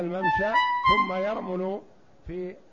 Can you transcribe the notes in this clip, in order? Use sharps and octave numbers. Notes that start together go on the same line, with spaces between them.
A5
B5
C6